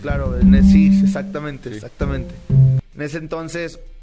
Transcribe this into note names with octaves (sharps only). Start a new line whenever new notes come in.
D#3
F3
G3
G3
F3
C3